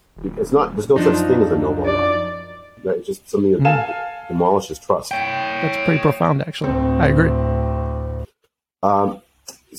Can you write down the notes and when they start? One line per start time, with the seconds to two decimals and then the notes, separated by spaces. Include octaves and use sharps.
0.16 D#1
0.96 F#2 F3 D4 D#4
1.85 D5
3.65 A4 F5 G#5 E7
5.11 C#5 G5
6.64 D2 A2 C4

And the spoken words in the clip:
It's not. There's no such thing as a noble lie. Right? It's just something that mm. demolishes trust. That's pretty profound, actually. I agree. Um,